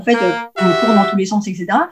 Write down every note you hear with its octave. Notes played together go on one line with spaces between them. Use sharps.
A#3
F#4 G4 E5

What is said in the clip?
fait, euh, on court dans tous les sens, etc.